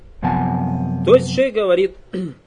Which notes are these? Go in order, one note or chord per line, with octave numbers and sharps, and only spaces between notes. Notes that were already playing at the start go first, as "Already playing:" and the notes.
F#2 C3 F3 B3 G#5 A5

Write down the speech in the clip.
То есть Шей говорит,